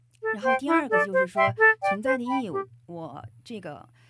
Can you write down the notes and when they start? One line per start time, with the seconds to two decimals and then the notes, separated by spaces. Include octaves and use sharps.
0.21 A4
0.43 C5 G5 C6
0.66 E4
0.89 A4 D5
1.12 C5
1.35 E5 G5 C6
1.58 A4
1.81 D5 G5
2.03 C5
2.26 G5 B5
2.49 G4